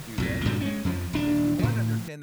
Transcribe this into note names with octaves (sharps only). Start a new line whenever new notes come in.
B1 F2 A2
G2 A#2 D3 F#3
G#3 C#4
F2 F3
D#1 D4
A2 F3